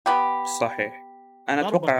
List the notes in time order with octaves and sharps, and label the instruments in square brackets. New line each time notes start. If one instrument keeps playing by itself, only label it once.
[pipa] B3 G4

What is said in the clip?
صحيح. أنا أتوقع